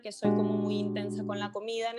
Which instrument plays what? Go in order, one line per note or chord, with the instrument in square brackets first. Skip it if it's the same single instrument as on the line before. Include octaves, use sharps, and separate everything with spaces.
[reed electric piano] A#2 G#3 D4 F#4 G4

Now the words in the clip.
que soy como muy intensa con la comida en